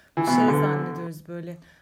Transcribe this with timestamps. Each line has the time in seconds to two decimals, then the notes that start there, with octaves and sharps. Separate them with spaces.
0.17 E3
0.27 B2
0.38 B3
0.48 D3